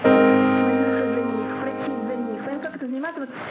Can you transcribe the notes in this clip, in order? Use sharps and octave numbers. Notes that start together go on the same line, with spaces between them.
G#2 C4 A#4 D#5